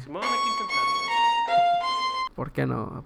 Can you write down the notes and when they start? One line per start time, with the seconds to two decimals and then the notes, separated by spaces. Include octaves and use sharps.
0.22 C#6
0.70 C#6
1.10 A#5
1.48 F5
1.82 C6